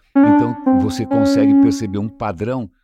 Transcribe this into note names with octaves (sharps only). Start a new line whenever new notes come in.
C#4
D4
C4
C#4